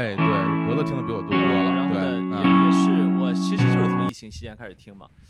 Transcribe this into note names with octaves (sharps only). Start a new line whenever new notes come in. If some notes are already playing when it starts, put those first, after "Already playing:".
E3 A3 C#4 E4
F#3 C#4 F#4
F#3 C#4 E4
B2 F#3 C#4 F#4